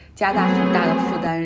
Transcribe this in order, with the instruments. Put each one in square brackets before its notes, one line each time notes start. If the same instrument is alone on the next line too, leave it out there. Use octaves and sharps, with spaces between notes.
[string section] F#3 A3 B3 C4 G#4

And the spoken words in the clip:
加大很大的负担。